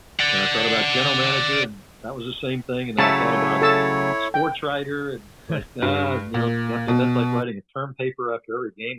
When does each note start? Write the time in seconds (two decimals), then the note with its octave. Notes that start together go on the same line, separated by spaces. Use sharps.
0.20 D5 F#5
2.99 C#3 F#3 A3 E4 C#5 E5 A5
3.62 A4 A5 E6
4.34 G5
5.82 G2
6.34 A#2
6.88 B2